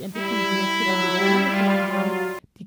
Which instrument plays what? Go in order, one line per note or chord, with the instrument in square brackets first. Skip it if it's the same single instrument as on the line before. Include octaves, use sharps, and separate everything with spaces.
[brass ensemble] G3 [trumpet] E4
[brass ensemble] F#3
G3
[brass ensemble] G3 [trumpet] F4
[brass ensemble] F#3